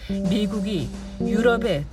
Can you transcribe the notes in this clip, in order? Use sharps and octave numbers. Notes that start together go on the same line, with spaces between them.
G3
F#3 A#3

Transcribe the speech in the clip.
미국이 유럽의